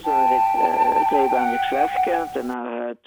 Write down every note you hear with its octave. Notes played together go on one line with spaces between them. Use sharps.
G5 A5
F#5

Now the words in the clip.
sondern es hat äh, ein lebendiges Geschlecht gegeben. Dann hat